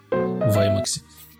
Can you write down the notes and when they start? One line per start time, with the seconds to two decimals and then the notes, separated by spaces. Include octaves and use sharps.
0.12 B2 F#3 A3 C5
0.41 D#5
0.55 E5
0.69 B2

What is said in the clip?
в IMAX.